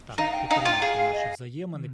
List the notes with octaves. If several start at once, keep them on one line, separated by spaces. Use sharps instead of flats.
D#4 F5
F5
G5
D#4 F5
F5
F4
G5
G#4 F5
D#5